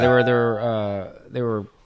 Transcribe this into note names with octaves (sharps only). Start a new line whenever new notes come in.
E5 G5 F#6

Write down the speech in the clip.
They were they were uh, they were